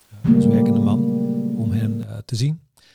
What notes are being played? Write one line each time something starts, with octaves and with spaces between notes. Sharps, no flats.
C#3 F#3 G3 A3 A#3